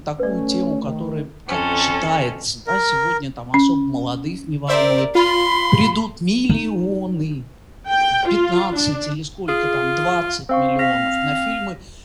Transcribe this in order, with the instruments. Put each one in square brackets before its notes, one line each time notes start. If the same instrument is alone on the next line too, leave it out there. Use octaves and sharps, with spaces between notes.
[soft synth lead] A3 [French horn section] C#4 [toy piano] B4 D5
[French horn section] D#3
[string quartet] F2 C#4 A4
[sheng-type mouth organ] A#4
[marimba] C#4
[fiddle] A#4 D5 [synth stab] C5 E5
[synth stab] F4 [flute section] B5 [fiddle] C6
[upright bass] D#4
[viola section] G5
F4
D4
[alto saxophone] F4 [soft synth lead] G#4
[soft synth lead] C4 [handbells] C5 F5 C#6
[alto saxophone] F5 [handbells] A#6 B6